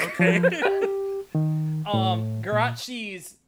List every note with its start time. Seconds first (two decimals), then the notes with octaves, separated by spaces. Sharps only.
0.19 F3
0.65 G4
1.35 D#3
1.94 A2
2.52 A#2